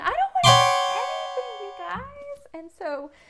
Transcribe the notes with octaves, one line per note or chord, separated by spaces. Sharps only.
C#5 F#5 G5 B5 C6 D6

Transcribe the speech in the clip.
I don't want to miss anything, you guys. And so